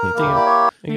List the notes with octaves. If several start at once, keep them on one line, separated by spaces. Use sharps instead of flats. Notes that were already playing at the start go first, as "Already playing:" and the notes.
Already playing: A#4
A#3 E4 G4
D5
C#5